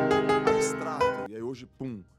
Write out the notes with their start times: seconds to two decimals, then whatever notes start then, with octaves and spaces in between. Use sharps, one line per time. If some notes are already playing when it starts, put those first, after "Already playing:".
Already playing: C3 D#3 G#3
0.11 G#4
0.29 G#4
0.47 A4
1.01 B4